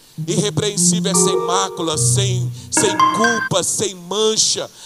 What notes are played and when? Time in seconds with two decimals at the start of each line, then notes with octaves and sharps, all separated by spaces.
0.18 D#3
0.77 F3
1.14 F#4 G#4 A#5 D6
1.34 A#4
1.93 F#2 B2
2.77 D#4
3.00 C6
3.24 G6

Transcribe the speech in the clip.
Irrepreensível é sem mácula, sem, sem culpa, sem mancha,